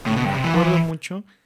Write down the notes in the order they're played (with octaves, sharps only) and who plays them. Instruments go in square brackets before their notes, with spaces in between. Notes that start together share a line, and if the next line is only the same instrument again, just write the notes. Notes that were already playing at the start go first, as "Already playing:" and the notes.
[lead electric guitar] A2
B2
G2
C3
E3
F3
E3